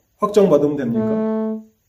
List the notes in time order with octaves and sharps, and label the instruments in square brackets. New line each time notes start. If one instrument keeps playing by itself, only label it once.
[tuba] A3